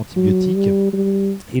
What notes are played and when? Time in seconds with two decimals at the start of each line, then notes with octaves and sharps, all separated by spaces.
0.17 F#3
0.55 G3
0.93 G3